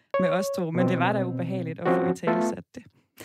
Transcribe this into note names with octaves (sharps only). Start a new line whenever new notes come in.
C#5
B2 C4
F3 C4 C#4 F#4
A3 B3 F4 A4